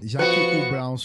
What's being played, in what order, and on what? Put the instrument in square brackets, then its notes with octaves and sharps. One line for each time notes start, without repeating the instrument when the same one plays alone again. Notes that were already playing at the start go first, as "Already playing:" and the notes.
[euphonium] F3 [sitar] B3 F#4 [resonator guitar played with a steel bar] B4 [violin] C#6 C#7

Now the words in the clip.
já que o Browns